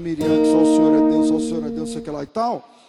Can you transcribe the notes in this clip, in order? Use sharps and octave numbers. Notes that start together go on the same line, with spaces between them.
A#3 D#4